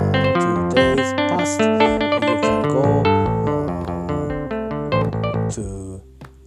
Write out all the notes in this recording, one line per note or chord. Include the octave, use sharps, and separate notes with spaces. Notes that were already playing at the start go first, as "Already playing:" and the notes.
Already playing: G1
C4
C5
F3
F2
C4
C4
D4
D4
A3
D4 A4
D4
D5
D4
C5
A3 C5
D3
A1
G2 A4
A1
D3
F2
F2
D3
C4
A3
D3
A1 C5
A1
D5
A1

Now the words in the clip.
two days past, you can go um, to